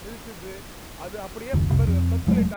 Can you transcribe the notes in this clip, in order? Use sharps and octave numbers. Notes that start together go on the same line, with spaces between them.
F#1 D#2
F1 C2
F2
F1 F#3 G#3 A3